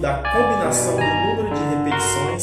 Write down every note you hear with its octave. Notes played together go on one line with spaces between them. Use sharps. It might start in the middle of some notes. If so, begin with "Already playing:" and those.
D5 G#5
B2 G3
G#5 A#5
D3
F#4 A#4 C6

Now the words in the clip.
da combinação do número de repetições,